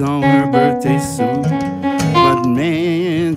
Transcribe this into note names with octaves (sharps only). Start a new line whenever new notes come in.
C#4
B3
C#4
B3
C#4
C#4
F4